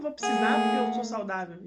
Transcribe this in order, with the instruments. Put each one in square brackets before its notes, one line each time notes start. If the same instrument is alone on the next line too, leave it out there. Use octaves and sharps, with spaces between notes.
[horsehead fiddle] A3 A#3 [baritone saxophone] G#4 [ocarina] F#5